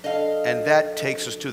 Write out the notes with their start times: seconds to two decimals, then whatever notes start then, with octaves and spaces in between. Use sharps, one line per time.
0.04 D4 A4 D#5 F5